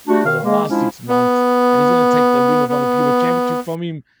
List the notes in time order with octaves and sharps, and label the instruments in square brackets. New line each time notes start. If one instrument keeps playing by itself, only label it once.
[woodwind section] G3 A3 D4 F#4
F#2 D#3 F5
G#3 A#3
F3 G#3 C#4 D4 E4
[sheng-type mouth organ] B3
B3